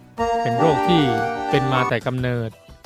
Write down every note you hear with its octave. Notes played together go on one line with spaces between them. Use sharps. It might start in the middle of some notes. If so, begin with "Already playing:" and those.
A#3 A#5
A#5
D4 G4 A#5
G5
A#3 F#5
G5
D4 G4
A5
B3 C#6